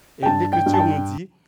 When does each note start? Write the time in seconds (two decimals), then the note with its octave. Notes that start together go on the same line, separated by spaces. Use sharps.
0.23 G5
0.26 G2 A5
0.53 G5
0.66 G2
0.74 A5
0.80 G5